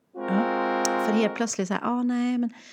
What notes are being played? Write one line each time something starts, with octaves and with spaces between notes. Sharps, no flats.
G#3 C4 F4 F#4 A#4